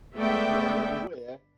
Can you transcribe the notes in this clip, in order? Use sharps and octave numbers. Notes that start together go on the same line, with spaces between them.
G#3 A3 B3 D5 E5 G5